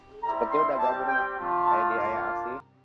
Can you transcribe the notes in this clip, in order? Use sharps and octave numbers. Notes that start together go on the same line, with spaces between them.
G3 C4 E4 A#5
C6
G3 C4 G4 A5
G5
A3 D4 F4
A5
A#3 D4 F4 F5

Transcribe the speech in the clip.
Sepertinya udah gabung nih. ID Ayah Asi.